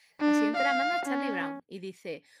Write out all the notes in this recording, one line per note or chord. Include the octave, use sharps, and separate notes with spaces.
D4
F5
C#4